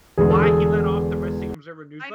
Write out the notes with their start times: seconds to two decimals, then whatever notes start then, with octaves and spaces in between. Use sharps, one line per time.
0.18 E1 E2 D3 G#3 G#4
0.30 A4
0.42 G#4